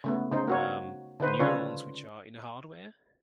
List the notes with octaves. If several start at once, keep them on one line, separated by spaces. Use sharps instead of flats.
C#3 A3 B3
C#3 D#4 C5
A#3 F#4 C#5
D3 D#4 B4 C5
C#3 D4 F4 A4 B4 C#5